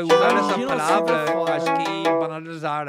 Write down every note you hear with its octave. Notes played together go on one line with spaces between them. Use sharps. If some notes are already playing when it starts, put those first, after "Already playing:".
B3 G4 B4
D3
G3
G3
E3
A#3
E3
E3
C#4
G3
E3